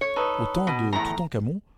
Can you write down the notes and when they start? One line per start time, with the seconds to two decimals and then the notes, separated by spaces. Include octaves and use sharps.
0.01 C#5
0.16 D#4 A4 B4
0.67 B2
0.93 E2 A2 A#5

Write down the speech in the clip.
Au temps de Toutankhamon,